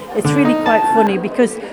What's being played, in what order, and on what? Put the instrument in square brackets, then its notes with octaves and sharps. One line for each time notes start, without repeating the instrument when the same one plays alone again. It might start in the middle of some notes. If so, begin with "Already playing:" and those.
[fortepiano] D3
D#4
[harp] A5